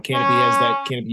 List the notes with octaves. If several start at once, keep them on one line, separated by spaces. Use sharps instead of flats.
C#4